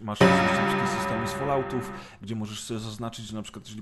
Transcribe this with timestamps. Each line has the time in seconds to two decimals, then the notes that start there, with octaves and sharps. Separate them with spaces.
0.21 C#2 G2 F#3 G3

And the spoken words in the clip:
Masz oczywiście te wszystkie systemy z Falloutów, gdzie możesz sobie zaznaczyć, że na przykład jeżeli